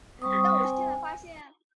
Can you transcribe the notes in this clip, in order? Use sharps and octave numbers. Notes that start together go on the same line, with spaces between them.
G3 C4 C#6 D#6
G#5